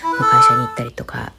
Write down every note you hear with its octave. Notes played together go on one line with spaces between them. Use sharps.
E4
B4
A4